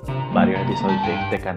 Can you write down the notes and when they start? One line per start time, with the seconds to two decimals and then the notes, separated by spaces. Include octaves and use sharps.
0.08 C3 A#5
0.31 G3 A#3
0.56 C3 A#5
0.72 A#5
0.81 A#3
0.84 G3 A5
1.03 G2 G5